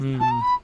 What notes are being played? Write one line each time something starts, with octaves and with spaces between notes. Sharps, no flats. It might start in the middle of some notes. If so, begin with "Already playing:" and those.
A5
A#5
B5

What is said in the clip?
嗯，